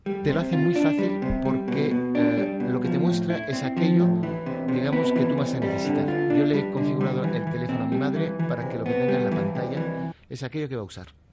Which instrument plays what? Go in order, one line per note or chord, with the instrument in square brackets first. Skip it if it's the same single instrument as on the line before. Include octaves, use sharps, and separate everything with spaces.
[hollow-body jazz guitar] G3
C3
F4
D4
G3
C3
G3
B2
B2
D4
G3
B2
F3
A2
E4
C4
F3
A2
E3
C3
C3
B3
E3
C3
G3
D3
F4
D4
G3
D3
G3
E3
E3
C4
G3
E3
E3
C3
B3
G3
E3
C3
E3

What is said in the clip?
te lo hace muy fácil porque eh, lo que te muestra es aquello, digamos, que tú vas a necesitar. Yo le he configurado el teléfono a mi madre para que lo que tenga en la pantalla es aquello que va a usar.